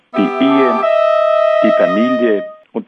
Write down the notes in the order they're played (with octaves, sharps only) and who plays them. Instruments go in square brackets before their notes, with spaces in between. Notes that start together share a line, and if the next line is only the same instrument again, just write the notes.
[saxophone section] B3 G4 E5
[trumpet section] G#4 A5 D6
[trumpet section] D#5 [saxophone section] E5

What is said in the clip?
die Ehe, die Familie und